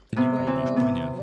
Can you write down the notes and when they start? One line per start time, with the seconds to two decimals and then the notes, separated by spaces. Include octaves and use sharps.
0.16 C3 B3
0.47 E3 C4
0.76 C3 B3